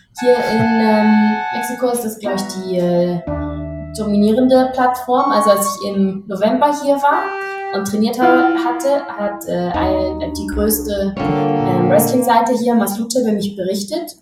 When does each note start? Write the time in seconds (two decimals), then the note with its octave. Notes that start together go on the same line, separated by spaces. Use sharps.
0.18 F#5 G#5 A5
2.24 B3 F#4 E5 A#5
3.27 D#2 D4
5.16 C#6
7.12 G4
8.22 E4 F4 F5
9.74 D#2 D#4
10.15 D4 F#4
10.52 C2
11.17 D3 G3 A#3 F4 A4 C#5 F#5 G5
11.60 A#2